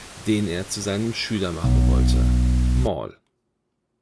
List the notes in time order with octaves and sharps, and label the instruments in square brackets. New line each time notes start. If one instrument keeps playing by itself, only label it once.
[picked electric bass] B1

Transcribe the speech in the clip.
den er zu seinem Schüler machen wollte, Maul.